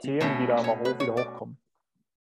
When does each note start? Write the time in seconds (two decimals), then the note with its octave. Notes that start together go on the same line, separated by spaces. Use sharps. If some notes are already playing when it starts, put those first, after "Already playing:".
0.21 B2 A3 C#4 C#5
0.64 C#5
0.85 B4
1.00 C#5
1.17 D5